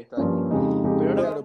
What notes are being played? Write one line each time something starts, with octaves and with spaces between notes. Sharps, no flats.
G2 F3 A#3 C#4
F2 C#3 G#3 D#4 G4
F2 C#3 G#3 D#4 G4
C5